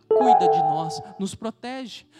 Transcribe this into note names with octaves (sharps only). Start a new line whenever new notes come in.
A4
E5
G#5
F#5
G5